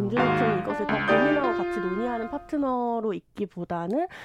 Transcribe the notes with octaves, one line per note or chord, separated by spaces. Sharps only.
D#2 G#2 F#4 F5
D4
C#2
D2 D#4 G4 D5 D#6 G6
F4